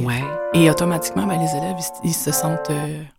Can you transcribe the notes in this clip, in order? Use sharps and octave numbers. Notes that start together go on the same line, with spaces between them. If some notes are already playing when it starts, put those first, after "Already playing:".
F4 B4 D5
A#2 A4 C5
C#5 F#5 A5
D3 C4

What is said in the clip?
Ouais. Et automatiquement, ben, les élèves, ils, ils se sentent